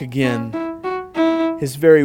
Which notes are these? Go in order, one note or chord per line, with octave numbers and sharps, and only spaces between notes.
C#4
E4
F#4
E4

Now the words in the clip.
again. His very